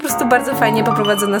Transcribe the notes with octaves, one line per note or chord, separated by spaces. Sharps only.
C#2
C#4
D3
A#5
D3
D6
F#7
D6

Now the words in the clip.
prostu bardzo fajnie poprowadzona